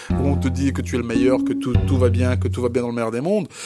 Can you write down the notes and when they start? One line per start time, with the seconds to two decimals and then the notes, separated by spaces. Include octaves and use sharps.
0.10 F2
1.15 C#4
1.74 F#2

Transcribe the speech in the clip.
où on te dit que tu es le meilleur, que tout, va bien, que tout va bien dans le meilleur des mondes.